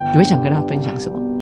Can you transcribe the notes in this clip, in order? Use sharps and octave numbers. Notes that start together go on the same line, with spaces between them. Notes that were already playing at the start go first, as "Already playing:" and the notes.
Already playing: G1 G5
D3
G2
G3
C2
G3
B2